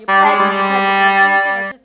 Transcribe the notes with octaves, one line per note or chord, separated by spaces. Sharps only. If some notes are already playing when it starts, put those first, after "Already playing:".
G3
G#3
G3